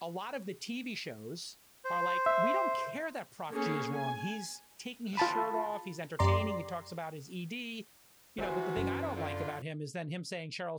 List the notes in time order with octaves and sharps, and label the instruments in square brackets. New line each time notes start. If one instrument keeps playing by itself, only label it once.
[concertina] C5
[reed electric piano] E5
[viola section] A#3 B3 C#4 G#4 A4
G#5
[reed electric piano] F4 A5 B5
[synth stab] F#2 G4 D5 A#5 C6
[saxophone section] C3 E3 [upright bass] F4 [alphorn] F#4 [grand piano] C5 E5 G#5
[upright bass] F#2
[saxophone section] E2 D3 [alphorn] F4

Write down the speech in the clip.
a lot of the TV shows are like, we don't care that Prof G is wrong. He's taking his shirt Ah. off, he's entertaining, he talks about his ED. You know, but the thing I don't like about him is then him saying Sheryl